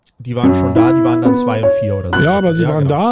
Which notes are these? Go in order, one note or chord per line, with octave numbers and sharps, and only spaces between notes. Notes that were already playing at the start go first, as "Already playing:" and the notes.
F#2
E4
B3
C#5
F#6